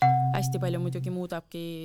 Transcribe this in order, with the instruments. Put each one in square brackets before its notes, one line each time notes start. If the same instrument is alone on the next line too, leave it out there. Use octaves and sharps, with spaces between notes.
[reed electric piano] C3 [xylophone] F#5